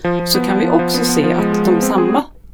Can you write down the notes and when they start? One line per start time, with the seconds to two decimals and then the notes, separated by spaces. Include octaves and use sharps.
0.04 F3
0.20 F3
0.35 B3
0.49 B3
0.64 F3
0.79 F3
0.94 B3
1.09 B3
1.24 F3
1.39 G#3
1.53 G#3
1.68 B3
1.83 C4
1.98 G#4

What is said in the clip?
så kan vi också se att de samma